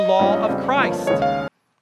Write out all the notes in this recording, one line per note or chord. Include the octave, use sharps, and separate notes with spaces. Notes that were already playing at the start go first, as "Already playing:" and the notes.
Already playing: D#5
A#1 G#2 G3 C#4 F4
F2 C#3 G3 C4
G1 G2 F3 A#3 C#4
D#2 C#3 G#3 C#5
F5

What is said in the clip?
law of Christ.